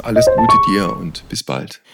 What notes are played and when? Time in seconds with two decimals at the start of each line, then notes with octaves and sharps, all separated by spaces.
0.16 D#5
0.27 C5
0.38 A5
0.49 C#6